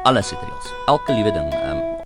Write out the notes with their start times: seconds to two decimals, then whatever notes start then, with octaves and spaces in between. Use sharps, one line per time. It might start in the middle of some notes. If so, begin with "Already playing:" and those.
Already playing: F#4
0.22 B4
0.65 B4
1.08 E4
1.52 E4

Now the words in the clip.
Alles het reëls. Elke liewe ding. Um,